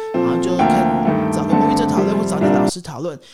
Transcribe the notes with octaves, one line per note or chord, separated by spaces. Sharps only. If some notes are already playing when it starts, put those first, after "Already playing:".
Already playing: A4
A#2 F3 C4
D2 D3 F3 A#3 G5
G2 D#3 A3
G2 D3 A3 C4 A5
F2 C3 G3 C4
C2 A#2 G3 A#3 D4